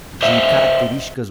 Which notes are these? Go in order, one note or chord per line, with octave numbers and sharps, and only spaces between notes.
C5 D#5 E5